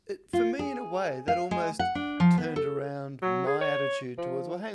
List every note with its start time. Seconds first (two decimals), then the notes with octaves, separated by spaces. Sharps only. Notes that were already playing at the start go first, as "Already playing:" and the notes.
0.33 F4
0.59 G#4
1.28 F5
1.51 G#3
1.79 F#5
1.95 D4
2.20 F3
2.38 B3
2.56 A4
3.22 F#3
3.47 G#4
3.61 C#5
4.18 F3